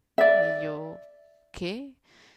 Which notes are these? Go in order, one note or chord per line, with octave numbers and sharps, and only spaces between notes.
D5 E5